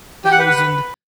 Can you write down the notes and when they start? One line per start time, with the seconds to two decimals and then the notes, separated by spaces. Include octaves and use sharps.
0.25 G4
0.32 F#5
0.39 B4